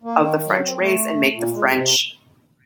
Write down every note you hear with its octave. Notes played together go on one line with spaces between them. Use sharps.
A#3
D#3
F#3
C4
A3
A#2
G#3
C3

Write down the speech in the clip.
of the French race and make the French